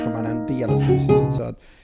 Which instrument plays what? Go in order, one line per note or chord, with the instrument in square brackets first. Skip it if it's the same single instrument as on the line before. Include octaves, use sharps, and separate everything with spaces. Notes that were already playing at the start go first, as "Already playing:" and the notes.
Already playing: [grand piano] A#3 D#4
D#4
[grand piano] C#2 [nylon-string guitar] G#4
[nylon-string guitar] F#4
[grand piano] B2 [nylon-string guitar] G#4